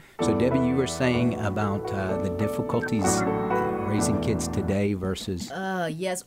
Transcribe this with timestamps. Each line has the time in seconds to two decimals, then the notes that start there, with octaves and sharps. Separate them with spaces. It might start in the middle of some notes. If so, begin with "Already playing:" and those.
0.19 E2 E3 B3 A4 D5
0.51 B4 E5
1.03 D5
1.14 A1 A2 A3 D4 F#4 B4
1.37 F#4
1.61 A4
1.85 F#4 B4
2.08 B1 B2 A3 D4 A4 D5
2.40 A4 D5
2.72 A4
3.04 A1 A2 F#3 D4 F#4
3.27 A4
3.50 F#4 B4
3.98 E1 E2 E3 A3 D4